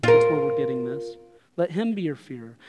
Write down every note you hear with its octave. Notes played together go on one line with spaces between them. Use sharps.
F4 A#4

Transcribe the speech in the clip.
That's where we're getting this. Let him be your fear.